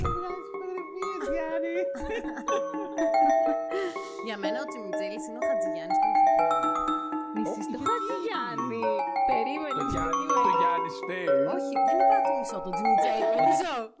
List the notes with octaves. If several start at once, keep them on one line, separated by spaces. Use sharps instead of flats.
A#4 D#6
G4
G4
G4
G4 D#6
C#5
C#5
C#5
D#4
D#4
C#5 C#6
D#4
D#4 E5
G5
D#4
E5
A#4
A#4
G4
G4
D#4 D#5
G4
D#4 D#5
D#4
G4 E5
D#4
D#4 G5
G#5
D#4 G5
E5
B4 G#5
E6
D#4 E6
D#6
D#4 E6
D#4
D#4
D#4
G4 E6
E4
E4 E6
E4 C#6
C#5 A#5
G#5
E4
G5
G4 G#5
G4
E6
C#4 D#6
D#6
B4
C#6
B4 C#6
B5
A#5
B4 B5
G4
G4
B4 C#5
C#4
A#4 G5
E5
C#5 G5
G#5
C#5 A#5
A#4
A#4 G#5
G5
E4 D#5
E4 E5
G5
E4